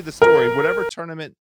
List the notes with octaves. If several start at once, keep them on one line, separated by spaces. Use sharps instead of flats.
A#4